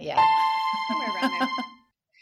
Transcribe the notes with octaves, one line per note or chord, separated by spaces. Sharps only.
A5 C6